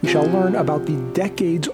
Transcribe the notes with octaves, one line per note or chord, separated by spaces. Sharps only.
C3 F3 G#4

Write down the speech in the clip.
we shall learn about the decades